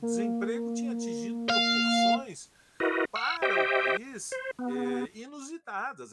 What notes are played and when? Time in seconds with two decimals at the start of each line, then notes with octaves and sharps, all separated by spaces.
0.02 A#3
1.50 F5
2.80 E4 F#4 A#4 B4 D#5
3.16 F#5 E6 F6
3.42 G4 C5 D#5 E5 G5
4.32 C5
4.59 B3